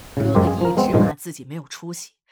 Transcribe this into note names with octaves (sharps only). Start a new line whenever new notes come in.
A2 C#3
F#2 G#3 A#3 G4 C5
G#4
F3 A#4
G#3 B3 C4
G2 A#2 D#3 F3 G#3